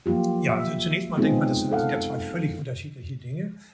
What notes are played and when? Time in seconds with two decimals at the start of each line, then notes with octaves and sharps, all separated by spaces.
0.06 F3 F#3 A#3 F4 G4
0.49 E5
1.17 G#3 B3 C4 D#4 F4 G#4
1.71 A4 F5 F#5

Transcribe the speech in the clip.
ja, zunächst mal denkt man, das sind ja zwei völlig unterschiedliche Dinge,